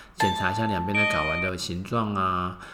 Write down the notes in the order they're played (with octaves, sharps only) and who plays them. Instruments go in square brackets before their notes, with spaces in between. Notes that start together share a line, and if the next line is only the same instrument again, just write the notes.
[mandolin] A5
[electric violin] D#5 [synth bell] D7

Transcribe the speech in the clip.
检查一下两边的睾丸的形状啊，